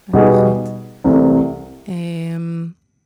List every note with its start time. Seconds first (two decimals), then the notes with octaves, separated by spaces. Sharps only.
0.13 B2 G3 B3 D#4 G#4
1.04 C2 C3 E3 A3